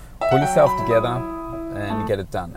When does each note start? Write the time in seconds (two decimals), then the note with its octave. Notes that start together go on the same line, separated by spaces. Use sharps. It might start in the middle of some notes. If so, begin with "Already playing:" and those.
0.21 E5
0.31 F#5
0.41 F#3 G5
0.66 B5
0.79 E4
0.91 D#6
1.15 E4
1.53 E4
1.90 A3